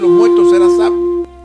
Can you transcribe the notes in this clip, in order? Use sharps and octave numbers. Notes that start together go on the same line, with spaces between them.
F4